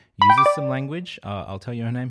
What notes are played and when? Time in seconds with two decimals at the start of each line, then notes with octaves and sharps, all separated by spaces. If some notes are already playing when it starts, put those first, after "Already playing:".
0.22 B5
0.30 G5
0.38 D6
0.46 D5